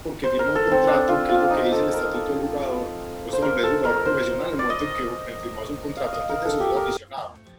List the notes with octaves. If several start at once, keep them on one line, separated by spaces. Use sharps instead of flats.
C5
A#4
A4
C4
D4
F4
F4
D#4
A4
A#4
A4
C5
A#4
A4
A#4
C5
D5
D#5
F5
D#5
A#4
A4
G4
A#4